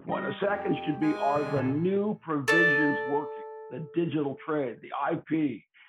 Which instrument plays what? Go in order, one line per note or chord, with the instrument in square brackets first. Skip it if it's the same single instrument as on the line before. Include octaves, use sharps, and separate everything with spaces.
[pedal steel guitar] G3 D#5
[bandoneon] F2 [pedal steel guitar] G4
[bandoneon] G#3 G#5
[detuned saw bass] D3
[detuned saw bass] A#2 [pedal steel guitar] B3 A4
[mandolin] A4 D5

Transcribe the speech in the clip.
point. A second should be are the new provisions working? The digital trade, the IP,